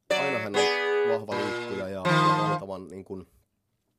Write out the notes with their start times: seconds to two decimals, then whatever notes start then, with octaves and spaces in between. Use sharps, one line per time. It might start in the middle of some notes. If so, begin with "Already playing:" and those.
0.10 F#3 D5
0.54 B3 G#4 D5
1.32 A#2
2.05 D#3 F3